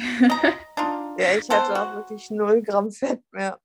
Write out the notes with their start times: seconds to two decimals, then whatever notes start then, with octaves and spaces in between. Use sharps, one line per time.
0.30 D#5 A#5
0.77 D4 D#4 F4
1.50 B3 A4 C5
1.75 F#4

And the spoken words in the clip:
Ja, ich hatte auch wirklich 0 Gramm Fett mehr.